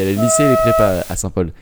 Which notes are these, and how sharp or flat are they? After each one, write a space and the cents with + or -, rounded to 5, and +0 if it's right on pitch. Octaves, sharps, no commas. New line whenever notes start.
E5 -40